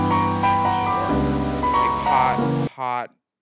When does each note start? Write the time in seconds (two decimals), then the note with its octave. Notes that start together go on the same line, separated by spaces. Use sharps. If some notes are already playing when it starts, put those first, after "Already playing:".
Already playing: G2 E3 B3 G5 B5
0.11 A#5 C#6
0.43 G5 B5
0.65 F#5 A#5
0.86 B5 D6
1.08 C#2 C#3 G3 B3 D4
1.63 B5
1.74 A#5 C#6
2.06 F#5 A#5
2.38 C#3 E3 A#3